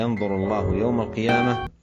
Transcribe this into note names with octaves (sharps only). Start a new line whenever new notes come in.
B6 C7
E1 G#2 C#5
F#4 G5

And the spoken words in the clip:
ينظر الله يوم القيامة